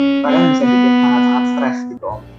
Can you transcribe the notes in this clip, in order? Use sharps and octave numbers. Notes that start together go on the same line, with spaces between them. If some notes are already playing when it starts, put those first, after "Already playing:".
Already playing: C#4
C4
B3